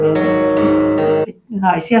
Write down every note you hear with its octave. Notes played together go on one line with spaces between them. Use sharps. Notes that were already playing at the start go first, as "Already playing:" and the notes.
Already playing: G#2 D#3
F#3
G#2
D#3